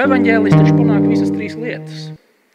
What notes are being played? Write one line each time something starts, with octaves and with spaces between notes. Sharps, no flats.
G2
D#3